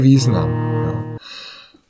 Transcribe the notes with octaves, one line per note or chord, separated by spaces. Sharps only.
A#2 D#3